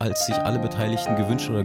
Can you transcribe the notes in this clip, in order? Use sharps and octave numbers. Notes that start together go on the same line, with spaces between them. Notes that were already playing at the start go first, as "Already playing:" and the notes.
D#5
F5
D3 D#5 G5
F3
F3
F5
G#3 D#5 G5
D3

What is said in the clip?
als sich alle Beteiligten gewünscht oder